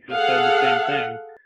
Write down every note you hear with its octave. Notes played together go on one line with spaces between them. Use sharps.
G#4 A4 F5 F#5